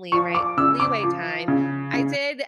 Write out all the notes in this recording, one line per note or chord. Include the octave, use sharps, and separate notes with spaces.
F3 C#6
D6
C#3 E6
D6
F3
C#3
C#3